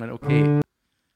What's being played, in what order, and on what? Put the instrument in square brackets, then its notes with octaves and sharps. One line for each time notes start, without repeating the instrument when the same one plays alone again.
[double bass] D3